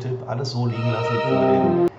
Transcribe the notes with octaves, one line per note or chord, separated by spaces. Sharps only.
A#4 D#5 E6
C3
F3 F4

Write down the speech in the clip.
Tipp, alles so liegen lassen für den